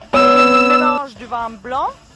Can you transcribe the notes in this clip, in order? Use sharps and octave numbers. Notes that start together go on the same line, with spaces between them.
B3 C#5 E6